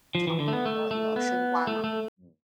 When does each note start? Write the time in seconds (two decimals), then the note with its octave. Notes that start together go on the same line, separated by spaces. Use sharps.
0.15 F3
0.27 E3
0.40 D3
0.48 A3
0.53 B3
0.66 A3
0.91 A3
1.16 B3
1.67 A3
1.84 A3